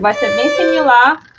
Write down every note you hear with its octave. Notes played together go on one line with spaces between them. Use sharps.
D5
C5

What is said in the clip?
Vai ser bem similar